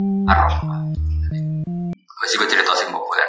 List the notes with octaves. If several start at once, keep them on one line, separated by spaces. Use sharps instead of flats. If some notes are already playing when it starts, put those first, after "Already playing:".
Already playing: G3
D#2
D#3
D#2
D#3
F3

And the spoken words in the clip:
ar-rahman. Masih gue cerita sing populer.